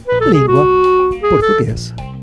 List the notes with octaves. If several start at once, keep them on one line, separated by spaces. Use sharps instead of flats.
B4
A4
G#4
F#4
G#4
A4